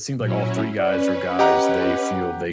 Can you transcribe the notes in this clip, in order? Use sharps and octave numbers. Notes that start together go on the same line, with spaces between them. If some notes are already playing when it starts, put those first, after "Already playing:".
A#2 F#3 C#4 E4
C#4 B4 D5
G4 D#5 F#5 A#5